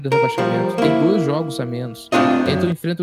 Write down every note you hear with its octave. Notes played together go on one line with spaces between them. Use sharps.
A#4
F3 G3
A#3 E4
A3 C4 D4 F4 D#5
F#2